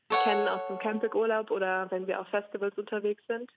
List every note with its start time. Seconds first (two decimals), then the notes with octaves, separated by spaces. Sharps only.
0.10 A4 C#5 F#5